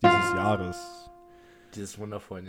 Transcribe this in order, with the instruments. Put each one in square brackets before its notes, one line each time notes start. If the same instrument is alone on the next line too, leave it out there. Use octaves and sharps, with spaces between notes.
[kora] F4 F5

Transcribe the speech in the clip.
dieses Jahres. Dieses wundervollen